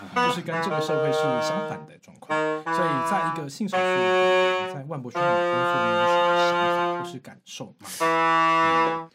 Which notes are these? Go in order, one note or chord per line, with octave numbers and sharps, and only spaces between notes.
B3
E3
D#3
D#3
D#3
E3
F#3
F3
E3